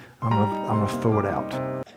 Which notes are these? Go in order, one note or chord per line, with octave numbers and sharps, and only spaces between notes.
C6
G3 A#5
D#4
C3 C6
A#3
G3 D6
D#4
C3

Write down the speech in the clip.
I'm going to I'm to throw it out.